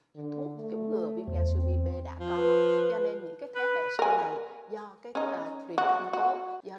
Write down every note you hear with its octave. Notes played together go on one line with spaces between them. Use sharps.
D3
A3
E2 C5
C4
F3
B4
B4
A#4 G#5
C#4 D#4
F#4
F#4